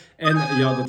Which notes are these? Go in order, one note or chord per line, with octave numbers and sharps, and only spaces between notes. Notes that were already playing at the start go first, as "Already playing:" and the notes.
D#6
G6
G#5